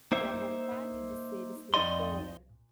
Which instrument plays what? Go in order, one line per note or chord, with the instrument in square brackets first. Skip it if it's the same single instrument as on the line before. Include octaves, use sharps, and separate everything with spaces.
[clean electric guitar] A#3 D#4 C5 E5
F2 D#4 D5 D#5 C6